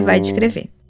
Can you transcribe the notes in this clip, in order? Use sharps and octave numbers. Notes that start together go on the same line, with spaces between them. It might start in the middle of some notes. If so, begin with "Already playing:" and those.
Already playing: G2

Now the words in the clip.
vai descrever.